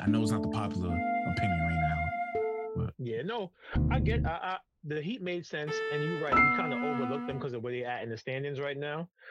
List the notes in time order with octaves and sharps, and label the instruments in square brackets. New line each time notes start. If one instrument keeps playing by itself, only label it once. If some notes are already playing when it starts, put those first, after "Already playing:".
[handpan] A3 D4
[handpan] B3 [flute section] F5
[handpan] A4
[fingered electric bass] D1 D2 B2 D#3
[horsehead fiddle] A4
[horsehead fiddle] B3 [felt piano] E6 C7